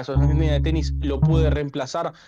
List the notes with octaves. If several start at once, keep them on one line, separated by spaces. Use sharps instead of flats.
C#2 C#3
D#3
C#2 C#3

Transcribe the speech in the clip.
Asociación de Tenis lo puede reemplazar